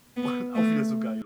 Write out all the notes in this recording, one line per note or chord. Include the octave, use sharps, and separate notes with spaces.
B3
A3